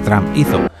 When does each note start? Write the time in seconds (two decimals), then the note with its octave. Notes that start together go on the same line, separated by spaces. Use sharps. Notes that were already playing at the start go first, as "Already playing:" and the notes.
Already playing: E3 G#3 C#4
0.45 B2 G3 C4 F4 A#4